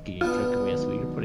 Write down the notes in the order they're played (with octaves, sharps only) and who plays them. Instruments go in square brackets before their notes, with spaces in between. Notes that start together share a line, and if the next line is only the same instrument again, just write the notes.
[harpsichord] B2 B3 D4 G4 B4 [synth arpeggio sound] F4